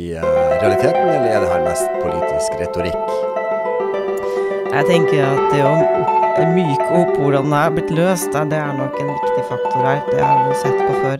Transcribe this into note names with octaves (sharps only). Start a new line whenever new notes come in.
C5
G5
E5
F#4
C5
G5
E5
F#4
C5
G5
E5
F#4
C5
A4
E5
A4
C5
A4
E5
A4
C5
A4
E5
A4
B4
G4
D5
G4
B4
G4
D5
G4
B4
G4
D5
G4
A4
A5
E5
F#4
A4
A5
E5
F#4
A4
A5
E5
F#4
G4
D4
C5
D4
G4
D4
C5
D4
G4
D4
C5
D4
D5
B4
A5
B4
D5
B4
A5
B4
D5
B4
A5
B4
D5
G4
G5
G4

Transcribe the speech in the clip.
uh, realiteten, eller er det her mest politisk retorikk? Jeg tenker at det å opp myke opp hvordan det er blitt løst, det er nok en viktig faktor her. Det har vi jo sett på før.